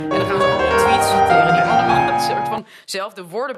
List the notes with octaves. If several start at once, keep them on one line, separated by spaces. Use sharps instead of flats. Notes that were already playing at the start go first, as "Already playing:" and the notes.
Already playing: D#3
G3 C#5
G3
C#5
D#2
C5
G2 A#4
G2 G5
D#5
G2
G5
F3 F5
F3 F5
A#2 G5
C#3 G#5